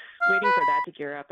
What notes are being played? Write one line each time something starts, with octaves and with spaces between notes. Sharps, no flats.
F5
B4
B5